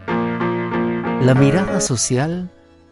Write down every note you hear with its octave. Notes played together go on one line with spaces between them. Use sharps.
A#2 F3 A#3
A#2 F3 A#3
A#2 F3 A#3
A#2 F3 A#3
G#2 G#3 C#4
G#3 C#4